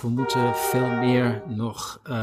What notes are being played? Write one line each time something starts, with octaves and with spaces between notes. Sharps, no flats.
F#4 G4 A#4 D#5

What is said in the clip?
We moeten veel meer nog